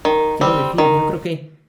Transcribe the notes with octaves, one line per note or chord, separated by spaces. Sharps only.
D#3
G3 C4
D#3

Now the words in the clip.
quiero decir, yo creo que